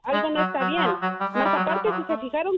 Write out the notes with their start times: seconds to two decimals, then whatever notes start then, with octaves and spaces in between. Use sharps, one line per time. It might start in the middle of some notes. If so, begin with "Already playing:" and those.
0.13 G#3
0.37 F#3
0.60 F#3
0.77 F#3
0.85 F3
1.02 F#3
1.20 G3
1.34 G#3
1.45 G3
1.56 F#3
1.69 F#3
1.74 G3
1.86 F3
1.92 F#3
2.09 A3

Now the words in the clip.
algo no está bien. Más aparte, si se fijaron